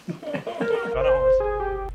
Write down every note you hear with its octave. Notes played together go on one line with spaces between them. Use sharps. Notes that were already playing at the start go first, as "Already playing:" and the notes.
A#4
C5
G#4
G4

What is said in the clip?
Geradeaus.